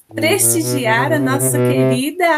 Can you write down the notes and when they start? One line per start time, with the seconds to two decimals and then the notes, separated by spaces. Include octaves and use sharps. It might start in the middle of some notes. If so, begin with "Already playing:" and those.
0.12 A2
0.35 A#2
0.58 B2
0.81 B2
0.92 C3
1.03 B2
1.14 C3
1.25 B2
1.36 C3
1.47 B2
1.72 C3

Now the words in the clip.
prestigiar a nossa querida